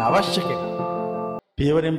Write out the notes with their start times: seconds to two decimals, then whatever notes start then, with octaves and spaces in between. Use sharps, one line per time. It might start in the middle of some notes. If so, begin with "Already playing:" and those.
Already playing: D6
0.09 F3
0.27 F3
0.45 F3
0.62 A3
0.79 F3
0.96 A3
1.14 A3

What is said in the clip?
අවශ්‍ය කෙනා. පියවරෙන්